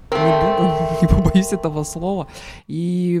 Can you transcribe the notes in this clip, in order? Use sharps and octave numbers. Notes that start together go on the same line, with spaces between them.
A3 C4 A#4 E5